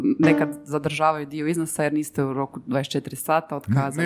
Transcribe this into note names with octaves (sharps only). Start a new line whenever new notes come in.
D#3 D4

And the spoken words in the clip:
Nekad zadržavaju dio iznosa jer niste u roku 24 sata otkazali.